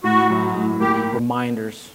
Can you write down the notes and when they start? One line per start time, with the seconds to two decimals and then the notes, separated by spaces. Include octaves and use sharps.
0.04 A2 F#4
0.30 F#3
0.55 A2
0.80 A#3 G4